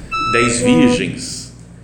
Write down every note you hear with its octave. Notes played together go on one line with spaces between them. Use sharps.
E6
B3